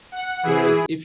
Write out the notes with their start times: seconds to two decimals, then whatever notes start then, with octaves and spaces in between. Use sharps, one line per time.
0.12 F#5
0.43 E3 E4 G#4